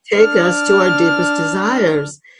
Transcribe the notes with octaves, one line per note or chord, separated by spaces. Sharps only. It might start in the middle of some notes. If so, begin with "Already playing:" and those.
D4 F6